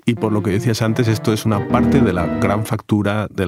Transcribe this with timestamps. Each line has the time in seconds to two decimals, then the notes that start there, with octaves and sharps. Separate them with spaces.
0.17 F3
0.88 D3 E3
1.53 B2 D3 G4 A#4
1.70 E2 A#2 G3 A#3 B3 D#4
2.17 D2 A#3 B3 D#4 E5